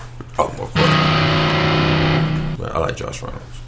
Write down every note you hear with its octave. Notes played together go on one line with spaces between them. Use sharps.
D#3 F#3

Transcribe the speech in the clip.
Oh, of course not. But I like Josh Reynolds.